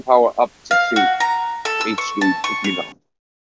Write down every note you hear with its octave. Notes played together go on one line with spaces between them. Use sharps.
F5
F#4
A#5
A4
E6
C#6
A5
C#6
C#5